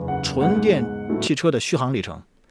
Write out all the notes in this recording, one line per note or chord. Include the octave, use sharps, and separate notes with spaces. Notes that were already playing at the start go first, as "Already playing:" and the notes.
Already playing: F#1 E2 C#3
F#5
G#2 G#3 B3 F#5
A2 F#3 A3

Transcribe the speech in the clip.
纯电。汽车的续航里程，